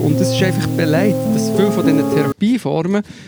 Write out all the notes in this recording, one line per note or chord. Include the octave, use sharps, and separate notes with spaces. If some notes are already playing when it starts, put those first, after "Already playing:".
Already playing: A#2
C4
D#3
C4
C4
A3
G#4
C#4
G#4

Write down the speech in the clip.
Und es ist einfach beleidigt, dass viele von diesen Therapieformen